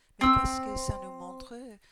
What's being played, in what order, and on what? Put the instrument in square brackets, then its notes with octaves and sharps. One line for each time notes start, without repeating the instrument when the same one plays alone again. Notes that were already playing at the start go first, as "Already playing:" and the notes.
[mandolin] C4 E6